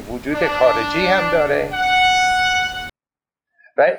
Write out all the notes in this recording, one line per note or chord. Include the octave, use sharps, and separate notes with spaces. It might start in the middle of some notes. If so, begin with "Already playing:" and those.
D4
F#5